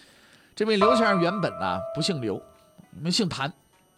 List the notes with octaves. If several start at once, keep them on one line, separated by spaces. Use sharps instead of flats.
D#5 E5 C6 D6 E6 D7